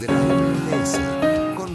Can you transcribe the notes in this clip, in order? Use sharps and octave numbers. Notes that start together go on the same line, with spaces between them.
D#2 C#3 F#3 C#4 C#5
C#4 C#5
C#4 C#5
C#4 C#5
D#4 D#5